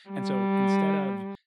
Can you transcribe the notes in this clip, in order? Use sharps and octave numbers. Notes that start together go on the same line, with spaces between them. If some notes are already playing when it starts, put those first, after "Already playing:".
G3